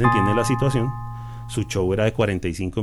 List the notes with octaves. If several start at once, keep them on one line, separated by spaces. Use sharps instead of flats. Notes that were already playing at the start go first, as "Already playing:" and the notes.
A#2 G#5 C6 D#6 A6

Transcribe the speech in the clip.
entienden la situación, su show era de 45